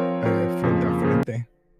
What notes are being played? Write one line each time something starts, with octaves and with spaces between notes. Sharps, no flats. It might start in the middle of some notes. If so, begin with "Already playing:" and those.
Already playing: F3 C4 F4 A#4 C#5
F3 C4 F4 A#4 C#5
F2 C#3 F3 A#3
C#3 F3 A#3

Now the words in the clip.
eh, frente a frente